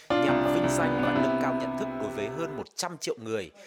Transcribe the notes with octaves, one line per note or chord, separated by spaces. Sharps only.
D4 F4
C2
D4
C2
B3
B3 D4
C3 E4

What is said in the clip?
nhằm vinh danh và nâng cao nhận thức đối với hơn 100 triệu người